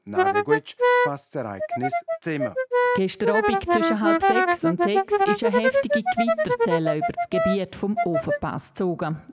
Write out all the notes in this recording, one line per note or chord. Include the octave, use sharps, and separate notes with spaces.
F#4
G4
G#4
A4
B4
D#5
F5
F#5
F5
E5
D#5
C5
B4
A#4
A4
G#4
G4
F4
E4
E4
G4
F#4
F4
E4
F4
G4
G#4
G4
G#4
A#4
B4
C5
C#5
D5
F#5
F5
E5
D#5
B4
A#4
B4
E5
F5
F5
E5
F5
E5
D5